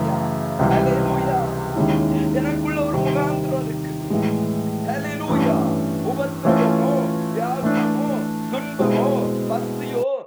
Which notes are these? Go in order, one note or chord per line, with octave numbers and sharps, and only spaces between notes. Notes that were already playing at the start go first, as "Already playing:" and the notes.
Already playing: F#2 C#3 E3 A3 C#4
C#2 C3 E3 G3
D#2 D#3 G#3 C#4 E4
C3 D#3 G3 C4
A2 E3 G#3
G2 E3 A3 C#4
E3 A3 C#4 F4
E3 A3 D4
B2 G#3 C4 E4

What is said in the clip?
யார்? ஹalleluya. எனக்குள்ள ஒரு முகாந்திரம் இருக்குது. ஹலிலூயா உபத்திரவமோ வியாகுலமோ துன்பமோ பசியோ